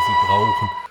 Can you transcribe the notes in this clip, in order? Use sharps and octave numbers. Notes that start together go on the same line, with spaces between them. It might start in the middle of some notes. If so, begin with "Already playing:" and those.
Already playing: B5